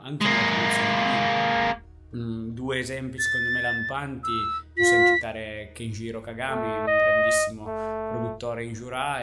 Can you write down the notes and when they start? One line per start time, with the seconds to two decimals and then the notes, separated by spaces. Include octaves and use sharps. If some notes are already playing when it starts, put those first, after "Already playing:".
0.21 G#3 A#3
3.19 A6
4.23 E6
4.77 F4 B6
6.49 A3
6.87 D#5
7.67 A3